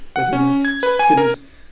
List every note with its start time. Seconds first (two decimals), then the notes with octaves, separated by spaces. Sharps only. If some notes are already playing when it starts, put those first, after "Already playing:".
0.16 F#5
0.33 C#4
0.65 G#6
0.83 B4
0.99 G#5
1.17 A#4